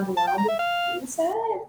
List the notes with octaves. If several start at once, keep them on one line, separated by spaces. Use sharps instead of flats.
A5
G5
A#5
E5
F5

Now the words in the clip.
do lado. Isso é,